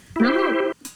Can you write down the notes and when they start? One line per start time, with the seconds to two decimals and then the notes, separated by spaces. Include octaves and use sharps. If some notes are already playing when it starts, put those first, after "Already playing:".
0.16 E4
0.20 G4
0.24 C5